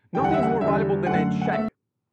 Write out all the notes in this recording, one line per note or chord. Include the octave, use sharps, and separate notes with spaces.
E2 D3 G3 G5
F#5
E5
F#5
E2 D3 G3 E5
F#2 D3 A3 F#5
F#5
A3 E5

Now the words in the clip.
Nothing is more valuable than a check,